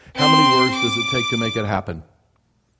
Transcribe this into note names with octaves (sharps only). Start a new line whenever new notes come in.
C4 C6
D6